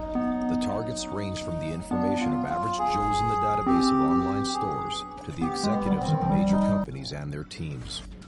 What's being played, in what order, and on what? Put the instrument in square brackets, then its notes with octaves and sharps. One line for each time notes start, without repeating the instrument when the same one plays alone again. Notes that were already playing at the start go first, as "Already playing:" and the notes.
Already playing: [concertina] D#4
[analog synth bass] B3
[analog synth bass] B3 [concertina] D4
[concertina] F4
F4
G#4
[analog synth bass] C4 [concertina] G4
[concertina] G4
G#4
[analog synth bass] B3 [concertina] G4
[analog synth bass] G#3
[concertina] B3
[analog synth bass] G3
[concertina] C4
[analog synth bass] D#3
F3
G3
[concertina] D#4